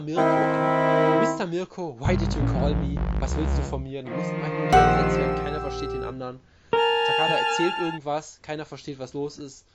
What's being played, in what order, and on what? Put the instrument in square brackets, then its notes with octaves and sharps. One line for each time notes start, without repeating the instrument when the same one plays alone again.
[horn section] D#3 C4 E4
[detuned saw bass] A1 [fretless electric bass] G2 C3 G3
[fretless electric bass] A#2 C#4
C2 F3
[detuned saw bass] G#1
C#2
[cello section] D#3 F3 D4
[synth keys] A#1 G4 E6 [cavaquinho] F#5
[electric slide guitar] A#4 [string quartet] G#5 A5 F6